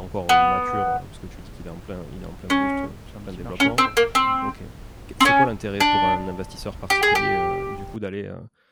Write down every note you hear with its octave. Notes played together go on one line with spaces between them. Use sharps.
B3
C#4
C#4
C4
A#3
C4
C4
C#4
D4
G4
G#4
G4